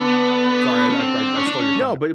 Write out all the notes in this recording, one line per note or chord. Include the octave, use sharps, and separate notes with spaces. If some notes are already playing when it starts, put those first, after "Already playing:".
Already playing: D3 B3
C#4
C4
C#4
D4
C#4